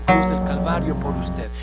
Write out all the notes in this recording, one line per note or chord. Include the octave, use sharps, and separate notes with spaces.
F#3 A#3
A#3
F2
F2
C3
F2
F2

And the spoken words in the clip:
cruz del Calvario por usted.